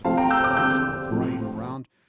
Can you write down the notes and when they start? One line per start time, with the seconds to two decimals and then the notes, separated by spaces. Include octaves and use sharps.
0.04 C3 F3 A3 C4 F5 A5
0.17 G5 A#5
0.30 E6 G6
0.44 D6 F6
0.57 E2 D3 G3 C4 E6 G6
1.10 A2 F3 C4